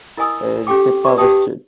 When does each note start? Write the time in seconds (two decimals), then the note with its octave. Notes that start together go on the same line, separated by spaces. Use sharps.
0.17 E4 A#4 D#5 G#5 D#6 E6
0.67 C#4 G4 A4 G5 D6
1.05 B4 D5 C#6
1.18 G4 E5 G5 A5 D#6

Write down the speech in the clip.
je sais pas باش